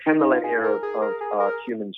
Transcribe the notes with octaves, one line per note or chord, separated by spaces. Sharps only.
D#4
D#4
F4
G#4
A#4
G#4
A#4
G#4
A#4